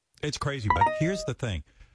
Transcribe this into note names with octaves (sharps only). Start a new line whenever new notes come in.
B5
F5
A#5
D#5